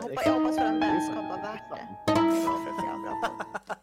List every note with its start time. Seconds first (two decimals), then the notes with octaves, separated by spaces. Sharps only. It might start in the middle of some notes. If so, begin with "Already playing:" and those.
0.22 E5
0.26 D#4 D#5
0.58 G5
0.82 G#5
0.88 A5
2.08 D#4 A5
2.15 E4 A#5
2.47 B5
2.79 A#5
3.11 A5